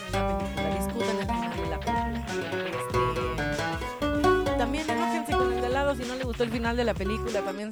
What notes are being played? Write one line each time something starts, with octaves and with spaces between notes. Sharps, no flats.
G3
G3
G3
A#3
G3
A#3
F#3
E3
F#3
B2
B2
B2
D3
E3
B3
D4
F#4
C#4
A#3
F#4
F#4
G4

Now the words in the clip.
la película, discutan el final de la película. Este... También enójense con el de al lado si no le gustó el final de la película, también